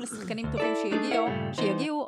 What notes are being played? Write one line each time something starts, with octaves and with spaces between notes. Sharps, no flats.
D2
E4 A4 D5
A3 D4 D#4 G#4 A4
E4 A#4 C#5 E5 F#5
G2 A#2 C#3 G3 A3
E3 B3 D#4 C5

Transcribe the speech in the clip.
לשחקנים טובים שיגיעו, שיגיעו,